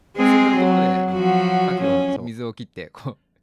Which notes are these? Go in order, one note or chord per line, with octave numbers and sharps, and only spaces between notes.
G#3 C4 G#4
F#3
F3 F#3 F#4
C#4